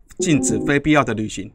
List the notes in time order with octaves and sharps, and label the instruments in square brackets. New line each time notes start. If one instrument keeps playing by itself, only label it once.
[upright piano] F#3
C4
D#3